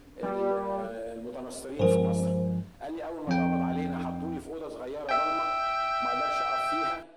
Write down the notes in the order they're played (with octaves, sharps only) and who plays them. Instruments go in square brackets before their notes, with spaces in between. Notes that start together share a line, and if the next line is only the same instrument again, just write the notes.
[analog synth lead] G3
[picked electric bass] G2 F3 G#3 [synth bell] A#4 C5
[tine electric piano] F2 G5
[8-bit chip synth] E5 G5